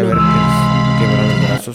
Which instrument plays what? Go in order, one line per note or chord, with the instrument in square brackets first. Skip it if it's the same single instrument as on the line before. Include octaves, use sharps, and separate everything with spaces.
[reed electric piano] C#2 E3 E6 [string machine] C3 F5 B5 [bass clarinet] G#3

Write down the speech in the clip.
haber quebrado el brazo